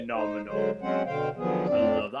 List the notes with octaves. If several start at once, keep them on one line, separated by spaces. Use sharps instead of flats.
D#4 C5
D3 F#3 G#3 C5
F#3 G#3 C4 C#4 C5 F#5
B2 D3 C5 F5 G5
D3 D#3 F3 F#3 B3 G#4
F2 A2 D3 C4 D4 D5